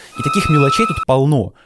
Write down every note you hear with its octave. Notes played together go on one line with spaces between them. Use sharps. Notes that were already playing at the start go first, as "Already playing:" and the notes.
D#6 E6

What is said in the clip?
И таких мелочей тут полно.